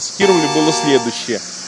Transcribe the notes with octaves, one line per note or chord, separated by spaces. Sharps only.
A#3 F#4 G4 A5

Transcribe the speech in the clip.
цитировали, было следующее.